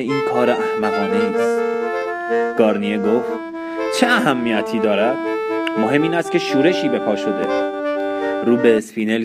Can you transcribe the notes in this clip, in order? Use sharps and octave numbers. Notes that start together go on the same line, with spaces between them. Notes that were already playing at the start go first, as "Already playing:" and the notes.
A4 C6
A4
A#5
A4
A4 A5
F5
G5
A#3
F5
A#3
D5
A4
F4
C5
F4
A#3 A#4
A#3
E5
A#3
A3 E5
E4
E4
A4 C5
E4
E4
A3
A4
E4
A4
E4
A4
G4
G4
D4
G4
D4
G4
D4 C5
D4
D5
G4
D4 A#4
D4
A#4